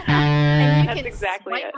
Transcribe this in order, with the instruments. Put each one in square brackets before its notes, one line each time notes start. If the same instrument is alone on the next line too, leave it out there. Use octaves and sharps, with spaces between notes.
[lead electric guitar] D3